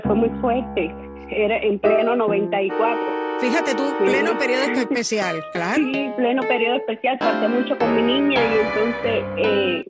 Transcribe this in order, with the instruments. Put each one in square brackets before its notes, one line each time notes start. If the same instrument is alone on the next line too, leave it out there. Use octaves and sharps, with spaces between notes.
[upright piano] C#2
G4 D#5 E5
F3
[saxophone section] D#4 F#4 G4 A4 A#4 D5
[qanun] D#5
G#4
G#3
A4
[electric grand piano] A3 D4 [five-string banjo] C4 E4 F4 [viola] G4 C5
[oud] D#2 G4 C#5 [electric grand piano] E3 [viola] G#3 D#4 [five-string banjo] A4
[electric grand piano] C2 C#3 [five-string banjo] A#3 G#4 [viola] B4 D5
[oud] G2 C5
[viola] C4 [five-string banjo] B4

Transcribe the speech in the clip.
fue muy fuerte. Era en pleno 94. Fíjate tú, pleno periodo especial, claro. Sí, pleno periodo especial. Pasé mucho con mi niña y entonces eh,